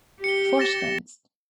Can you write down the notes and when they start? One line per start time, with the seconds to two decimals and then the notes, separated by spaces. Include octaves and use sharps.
0.24 G4 C#7 G7
0.60 A6 A#6 E7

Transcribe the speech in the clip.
vorstellst.